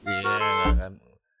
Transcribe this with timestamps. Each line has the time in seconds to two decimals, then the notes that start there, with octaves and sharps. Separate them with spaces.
0.06 F5
0.24 F#4 A#4
0.40 A4 C6
0.65 A#1